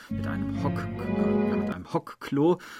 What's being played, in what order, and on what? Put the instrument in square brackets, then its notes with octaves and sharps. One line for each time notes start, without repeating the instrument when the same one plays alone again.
[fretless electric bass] G1 A3 [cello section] C#4
[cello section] A2 F3
[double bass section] F#3 G#3 [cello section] A#3 B4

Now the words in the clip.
mit einem Hock, äh, ja, mit einem Hockklo,